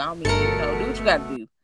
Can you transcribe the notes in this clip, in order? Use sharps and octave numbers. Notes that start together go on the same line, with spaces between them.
G1 B2 A3 A4 A#4 C#7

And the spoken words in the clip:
I mean, you know, do what you gotta do.